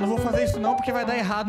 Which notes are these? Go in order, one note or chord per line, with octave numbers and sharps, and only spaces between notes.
G4
B3
D5
G#4
G5
C5
A3